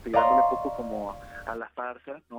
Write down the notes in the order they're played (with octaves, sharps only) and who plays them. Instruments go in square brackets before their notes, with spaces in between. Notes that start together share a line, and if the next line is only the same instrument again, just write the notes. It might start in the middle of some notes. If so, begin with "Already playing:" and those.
[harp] D5 D#5 F5 A#5 C6 C#6